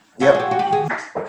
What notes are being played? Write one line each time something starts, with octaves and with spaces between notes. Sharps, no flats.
F4 F#4 A4 C#5 F#5
G#4
G4
F#4
G4
G#4